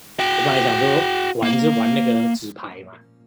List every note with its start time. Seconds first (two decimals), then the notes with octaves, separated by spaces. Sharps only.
0.19 F#4 G5
1.43 A#3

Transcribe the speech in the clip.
我本来想说玩是玩那个纸牌嘛。